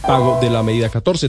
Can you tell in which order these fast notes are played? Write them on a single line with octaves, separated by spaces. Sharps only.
G5 B4 C6 B5 E5